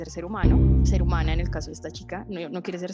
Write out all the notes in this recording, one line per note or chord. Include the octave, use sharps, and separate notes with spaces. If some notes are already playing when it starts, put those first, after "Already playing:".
G1 C2